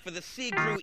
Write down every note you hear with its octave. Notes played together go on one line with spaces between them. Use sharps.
G4
D#3 A#3 D#4 F4